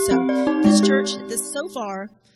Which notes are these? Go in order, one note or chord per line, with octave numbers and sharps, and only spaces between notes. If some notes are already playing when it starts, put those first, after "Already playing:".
Already playing: G4
C4
D5
D#4
G#3
G4